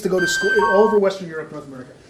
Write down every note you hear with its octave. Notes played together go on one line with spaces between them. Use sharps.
G6
A#5 C#6